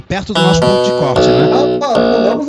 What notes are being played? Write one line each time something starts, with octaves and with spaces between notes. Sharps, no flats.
E3
B2
B1
A#1